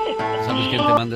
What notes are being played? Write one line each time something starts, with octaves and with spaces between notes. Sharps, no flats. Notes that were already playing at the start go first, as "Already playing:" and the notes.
Already playing: A4
A2 A3
C4
D4